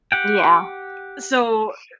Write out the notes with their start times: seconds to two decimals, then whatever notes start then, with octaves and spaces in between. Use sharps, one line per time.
0.12 G4 F#5 G5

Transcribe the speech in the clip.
yeah So,